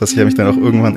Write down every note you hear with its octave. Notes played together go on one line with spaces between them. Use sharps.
C4
C4
C#4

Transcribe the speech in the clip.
was ich habe mich dann auch irgendwann,